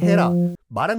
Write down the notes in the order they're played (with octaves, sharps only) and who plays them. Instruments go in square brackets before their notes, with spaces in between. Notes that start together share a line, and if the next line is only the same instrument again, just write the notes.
[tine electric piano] F3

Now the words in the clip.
해라. 말한